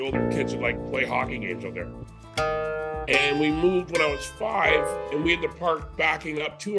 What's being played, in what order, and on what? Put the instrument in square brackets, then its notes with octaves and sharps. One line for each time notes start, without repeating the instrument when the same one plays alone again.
[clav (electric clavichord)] A#1 A4
[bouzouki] D#3
G4
C5
[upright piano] G#4 B4 C5 D5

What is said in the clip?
older kids would like play hockey games out there. And we moved when I was five and we had the park backing up to